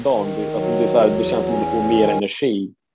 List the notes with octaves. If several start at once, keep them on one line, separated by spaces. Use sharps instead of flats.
D#3
F#3
E2
C#4
D#3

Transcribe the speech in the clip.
dagen. Alltså, det, är så här, det känns som att du får mer energi